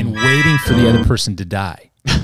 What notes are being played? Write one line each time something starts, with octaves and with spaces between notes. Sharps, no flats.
B5 D6 E6 G#6 A#6 B6
A1 E2 G2 A#3 B4 G6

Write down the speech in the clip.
and waiting for the other person to die.